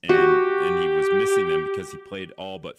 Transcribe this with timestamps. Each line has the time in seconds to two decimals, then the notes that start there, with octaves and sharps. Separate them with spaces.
0.09 F#4 G4